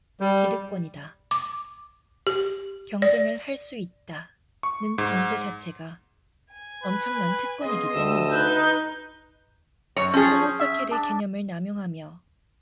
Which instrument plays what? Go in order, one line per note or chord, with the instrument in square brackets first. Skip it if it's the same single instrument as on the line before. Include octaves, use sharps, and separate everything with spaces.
[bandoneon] G3
[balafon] D6
G4
D5
[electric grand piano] C#6
G#2
[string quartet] G#5
[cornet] B4
[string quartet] C#3 C6 [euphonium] B3 [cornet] D#5
[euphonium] D2 [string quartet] G4 E6
[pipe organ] D#4 G6 [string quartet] B4
[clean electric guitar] F#2 [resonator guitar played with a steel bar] C#5
[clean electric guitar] F3 [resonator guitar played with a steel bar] C#4 G#4
[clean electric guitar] E5
D4